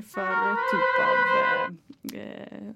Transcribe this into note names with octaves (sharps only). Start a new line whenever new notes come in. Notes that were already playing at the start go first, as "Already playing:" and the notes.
F#4
A#4
A#4
B4
C5
B4
C5
B4
C5
B4
C5
B4
C5
B4